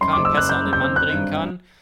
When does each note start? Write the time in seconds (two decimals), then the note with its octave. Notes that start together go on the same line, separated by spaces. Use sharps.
0.01 F#2 C6
0.13 F#1 D6
0.25 E6
0.33 F#2 F#6
0.48 F#2 G6
0.65 F#2
0.73 G6
0.81 C4
0.96 C4 F#6
1.13 G2